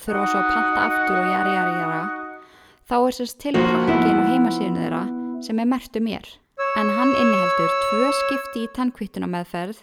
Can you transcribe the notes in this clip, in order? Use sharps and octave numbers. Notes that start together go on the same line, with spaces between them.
D#4 F#4 D#5 F#5
F3 A#3 F#4
B3 E4
C#5 E6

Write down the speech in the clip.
þurfa svo að panta aftur og jari jari jara, þá er sérst til pakkin og heimasíðinu þeirra sem er mertu mér. En hann inniheldur tvö skipti í tannkvittuna